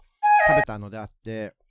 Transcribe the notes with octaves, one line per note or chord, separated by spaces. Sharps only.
G#5
D#5